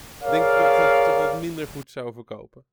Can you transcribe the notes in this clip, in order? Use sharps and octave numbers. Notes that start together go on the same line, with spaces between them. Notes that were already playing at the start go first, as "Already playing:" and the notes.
G#4 A#4 C#5 D5 F5